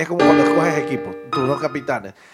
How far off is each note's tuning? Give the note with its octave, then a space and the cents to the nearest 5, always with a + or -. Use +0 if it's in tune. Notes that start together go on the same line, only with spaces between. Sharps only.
A#3 +10 D4 +0 G4 +35
F4 +0 D#6 +0